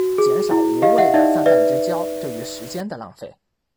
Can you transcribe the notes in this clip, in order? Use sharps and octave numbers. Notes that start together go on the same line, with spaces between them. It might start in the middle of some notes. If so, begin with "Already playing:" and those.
Already playing: F#4
G#4
E4
G4 D#5 F5
E5 F#5
D#4 D5 E5
B4 D5 E5